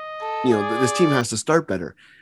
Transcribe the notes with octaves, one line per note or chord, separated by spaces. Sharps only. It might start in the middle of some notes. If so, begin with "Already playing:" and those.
Already playing: D#5
A4
G#4 D5